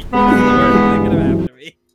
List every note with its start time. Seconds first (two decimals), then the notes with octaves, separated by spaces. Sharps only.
0.14 G#3 B3
0.28 G2
0.41 G2
0.55 E3
0.70 G#3
0.85 G2
0.98 G2
1.13 E3
1.27 F#3